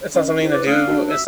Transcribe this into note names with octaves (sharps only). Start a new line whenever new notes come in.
C#4 A#4 D#5
E4 G#4 C5
B4 D5
A3 C#4 F5 D#6
D4 F#4
E5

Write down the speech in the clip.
it's not something to do. It's